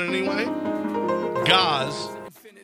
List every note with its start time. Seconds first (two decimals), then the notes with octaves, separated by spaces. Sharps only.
0.08 G#2 C4
0.26 F3 D4
0.46 G#3 D#4
0.65 G#3 D#4
0.84 G#2
0.94 A#4
1.03 F3
1.08 C5
1.23 G#3 A#4
1.35 C5
1.42 C2
1.49 A#4
1.61 C2
1.80 G#3
1.99 C2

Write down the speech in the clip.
in any way. Goz,